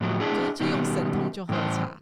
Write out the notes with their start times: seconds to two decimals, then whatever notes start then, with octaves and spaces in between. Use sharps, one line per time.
0.01 A2 F3 F#3
0.20 D4 E4 G#4
0.60 B2 D#3 G3
1.49 A2 E3 C5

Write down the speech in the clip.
就是就用神通就喝茶。